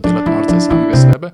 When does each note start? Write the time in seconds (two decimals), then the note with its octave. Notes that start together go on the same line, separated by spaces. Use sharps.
0.04 F3 D4
0.26 E3 E4
0.48 F3 D4
0.70 E3 E4
0.93 C3 C4